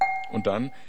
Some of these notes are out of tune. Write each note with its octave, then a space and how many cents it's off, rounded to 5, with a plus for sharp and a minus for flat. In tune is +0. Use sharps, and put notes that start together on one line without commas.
G5 -45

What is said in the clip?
und dann